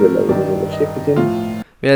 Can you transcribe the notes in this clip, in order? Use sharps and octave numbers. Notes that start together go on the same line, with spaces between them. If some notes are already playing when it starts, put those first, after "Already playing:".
Already playing: A2 F3 A#4
G2 D#3 D5
D#5
A2 F3 F4